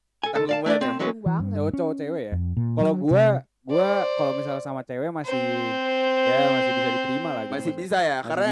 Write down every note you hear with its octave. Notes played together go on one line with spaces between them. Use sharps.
A4 G#5
C#2 A4
D5 F5 A5
A3 D4 B4 D5
C4
E3 F#3 G#3 B3 C#4
E3
G2
C#4
F2
A#2
F#3
C3
C5 D5
C4 C5